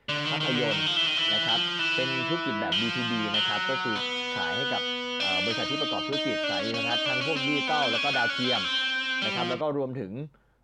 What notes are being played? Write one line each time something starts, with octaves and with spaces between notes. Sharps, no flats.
D3
D#3
D#3
D3
D#3
F3
E3
D#3
E3
F3
E3
F3
F#3
B3
D4
D#4
D#4
D4
C#4
C#4
D#4
D4
C#4
C4
B3
C4
D4
C#4
D4
C#4
C4
C#4
C4
G3
F3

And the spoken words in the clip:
ภาพยนตร์นะครับ เป็นธุรกิจแบบ B2B นะครับก็คือ ขายให้กับบริษัทที่ประกอบธุรกิจสายโทรทัศน์ทั้งพวกดิจิตอลแล้วก็ดาวเทียมนะครับแล้วก็รวมถึง